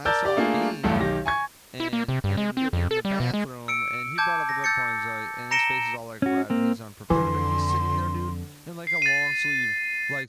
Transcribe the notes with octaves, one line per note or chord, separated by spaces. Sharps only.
A#4 D5 A5 E6 G6 A6
G4 D5
A3 A#3 D4 F4 G#4
B1 E2 G2 A3
B1 D#3 G4 A#6
G#5 C#6 G#6
E4
A#3
C3
G2
G#3
C4
F2
A4
G3
B2
G#3
E6 C#7 D7
A5 D6 G6 G#6
A#6
E6 G6 A6 C#7
A#5 A#6 C#7 D7 E7 G7
C#4 F#4
A#3 C4
F2 D3 E3 C6
C7
A6 D#7